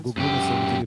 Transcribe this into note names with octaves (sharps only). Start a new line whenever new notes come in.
F#2 G4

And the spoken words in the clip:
Гуглу на самом деле